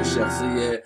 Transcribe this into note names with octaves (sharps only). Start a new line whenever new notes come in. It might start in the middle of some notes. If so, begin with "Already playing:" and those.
Already playing: E2 C3 F3 F#6 G#6
F6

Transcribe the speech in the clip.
الشخصية